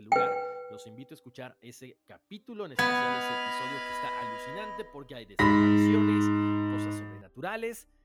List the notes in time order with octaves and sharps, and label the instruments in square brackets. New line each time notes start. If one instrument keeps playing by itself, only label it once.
[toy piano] B4 G5
[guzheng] B3 [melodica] E4 D#5 [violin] B4 F6 [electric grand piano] G#6
[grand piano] G#2 B5 A#6 B6